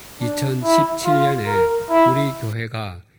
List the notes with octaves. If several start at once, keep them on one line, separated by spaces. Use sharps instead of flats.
D4
E4
F4
A#4
E4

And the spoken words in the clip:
2017년에 우리 교회가